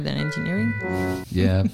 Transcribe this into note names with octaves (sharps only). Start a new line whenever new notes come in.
A4 B4 C#5 F6
F#2 F3 F#3 A3 A4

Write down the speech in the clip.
than engineering. yeah,